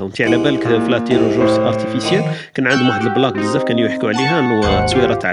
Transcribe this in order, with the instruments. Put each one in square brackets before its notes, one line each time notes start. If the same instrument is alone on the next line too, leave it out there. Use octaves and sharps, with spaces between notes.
[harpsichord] C2 G#3 F#5
[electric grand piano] A#2
[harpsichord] C2 G#2 C3
[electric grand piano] A2 C5
[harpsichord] D3 D#3 F3
[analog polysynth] G5 C#6 E6 F#6 G6
F#4 G4
C4 D#4
F#5 A5 C#6
G#1 D#2 G#2 C5 F#5 C#7
F4 G4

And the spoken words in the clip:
وانت على بالك في l'intelligence artificielle كان عندهم واحد ال blague بزاف كانوا يحكوا عليها إنه تصويرة تاع